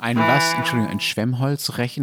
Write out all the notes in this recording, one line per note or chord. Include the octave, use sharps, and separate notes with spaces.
E3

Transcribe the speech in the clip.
Ein was? Entschuldigung, ein Schwemmholzrechen?